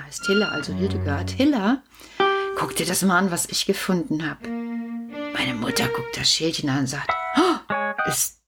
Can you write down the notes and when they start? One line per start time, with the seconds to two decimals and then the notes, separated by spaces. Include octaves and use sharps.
0.22 F6
0.65 F#2
2.20 G4
4.42 A#3
5.12 D4
5.67 A#4
7.09 E5 F#5 B5 E6
7.70 G#3 C#5 G#5
7.98 D#5 F#5 G5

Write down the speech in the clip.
heißt Hilla, also Hildegard, Hilla, guck dir das mal an, was ich gefunden hab. Meine Mutter guckt das Schildchen an und sagt, oh, ist